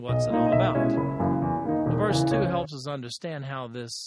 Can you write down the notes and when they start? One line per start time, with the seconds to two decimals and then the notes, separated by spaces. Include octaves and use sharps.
0.08 B1 D#5
0.30 A#2 A#3 D#4
0.46 D#5
0.52 B1 E5
0.75 B2 G#3 C#4 E4
0.97 F#1 B5
1.19 F#2 C#3 E3 A#3
1.42 E2
1.65 D#3 A#3 D#4
1.86 E1
2.09 E2 C#3 E3
2.31 C#2 C#5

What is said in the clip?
What's it all about? Well, verse 2 helps us understand how this